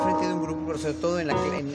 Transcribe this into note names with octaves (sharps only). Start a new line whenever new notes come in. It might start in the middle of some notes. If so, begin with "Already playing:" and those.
Already playing: B3 C#4 D#4
F#3 B3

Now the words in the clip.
frente de un grupo, pero sobre todo en, la, en,